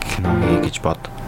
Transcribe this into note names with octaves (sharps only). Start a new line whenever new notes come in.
A2 F3 F4
D3 E3 A#3 D4 F4